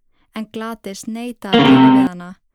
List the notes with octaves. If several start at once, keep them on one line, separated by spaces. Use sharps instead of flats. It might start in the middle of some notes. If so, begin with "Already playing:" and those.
A#3
C#3
C3